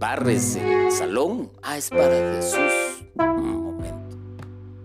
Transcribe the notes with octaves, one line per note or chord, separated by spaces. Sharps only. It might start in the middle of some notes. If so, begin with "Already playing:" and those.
G#2 B2
F#4 G#4
F2 C4
C4 D4 F4 G4
E4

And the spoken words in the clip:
barres el salón. Ah, es para Jesús. Un momento.